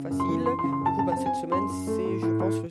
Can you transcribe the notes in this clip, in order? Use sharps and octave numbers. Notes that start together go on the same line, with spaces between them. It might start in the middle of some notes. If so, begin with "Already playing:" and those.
Already playing: C#3
F#2
C6
E3
E3 C6
C6
C#3
C6
F#2 A5
F#2 A5
C4 A5
G#5
C4
F#2 C6
F#2
A3
A2
A2
A2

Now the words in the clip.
facile. Du coup, ben, cette semaine, c'est, je pense, le